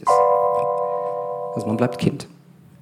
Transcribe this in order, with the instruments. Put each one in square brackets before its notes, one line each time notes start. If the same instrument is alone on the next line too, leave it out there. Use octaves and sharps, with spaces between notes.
[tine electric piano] B4 D5 F5 F#5 B5 C6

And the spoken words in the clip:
ist. Also man bleibt Kind,